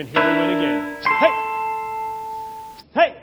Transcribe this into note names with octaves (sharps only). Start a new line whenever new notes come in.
D4 E4 A#4 B4 E5
A4 C6